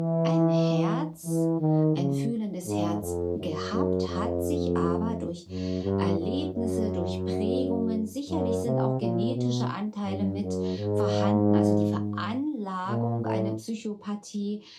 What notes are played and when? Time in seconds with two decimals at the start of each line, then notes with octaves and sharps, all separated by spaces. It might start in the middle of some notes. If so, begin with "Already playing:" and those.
Already playing: E3
1.25 E3
1.61 D#3
1.96 C#3
2.67 G#2
3.01 F2
3.38 F#2
3.72 F#2
4.08 F2
5.49 F#2
5.84 G2
6.19 F#2
6.54 F#2
8.30 F#2
8.66 C3
9.01 A#2
9.36 B2
10.06 G2
10.42 F#2
10.77 G#2
12.88 A#2
13.23 A2